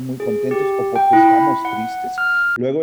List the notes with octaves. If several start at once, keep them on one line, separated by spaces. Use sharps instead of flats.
G#4
G4
G5
E4
B5
F#5
F6